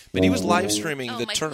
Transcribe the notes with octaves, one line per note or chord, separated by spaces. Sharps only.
F#2
G#2